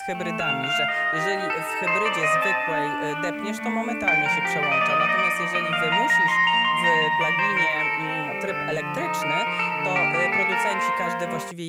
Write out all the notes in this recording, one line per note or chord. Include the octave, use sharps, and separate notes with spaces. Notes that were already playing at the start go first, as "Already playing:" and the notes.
Already playing: G5
A3
D#3 F5
A3 F5
F4 D#5
D#4 G4
D#4
A4
D#4
D#4 C5
D5
C4
D#5
C4
A5
D4
D4
D4
A3
A3
D4
F3 G5
A#4
F3
G4
F3
D5
D#5
A#3 D5
D#5
D5
D#4 D#5
D5
F3
A#3 D#5
F5
F3
A#5
F3
A#5
D#4 C6
A#5
A#3
C6
F3
A#5
D#3 A#5
D5
D#3
C5
D#3
A#4
D#3 A4
C4
G3
D3 A4
F3
D#4
D#4 A#4
F3
A4
D3
A#3 G4
G4
G3
A4
A#3
A#4
F4 C5
A#3
G3